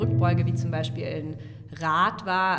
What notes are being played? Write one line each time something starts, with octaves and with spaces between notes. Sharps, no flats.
F2 G#2 B2 E4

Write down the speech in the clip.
Rückbeuge, wie zum Beispiel ein Rad war,